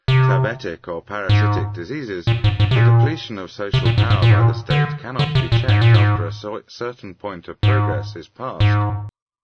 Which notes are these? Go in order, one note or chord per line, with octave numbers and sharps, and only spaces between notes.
C3
G#2
A#2
G#2
G#2
C3
A#2
C3
A#2
G#2
G#2
A#2
G#2
A#2
D3
D3
C3
A#2
G#2
A#2
G#2
G#2
G#2